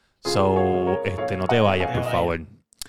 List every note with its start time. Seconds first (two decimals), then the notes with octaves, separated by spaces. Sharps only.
0.25 C#2 F4 G#4
0.56 C#5 F5
0.72 C#2
0.87 A#4 C#5
1.18 B1 C#5 F5
1.49 D#5 F#5
1.65 B1
1.80 F5 G#5
2.06 D#5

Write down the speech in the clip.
So, este, no te vayas, Te por favor.